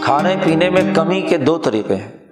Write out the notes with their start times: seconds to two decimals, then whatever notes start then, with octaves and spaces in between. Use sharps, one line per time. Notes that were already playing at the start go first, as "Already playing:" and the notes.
Already playing: D#4 G4
0.19 D#3 G3
0.48 D#2
0.77 D#3 G3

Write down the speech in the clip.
کھانے پینے میں کمی کے دو طریقے ہیں۔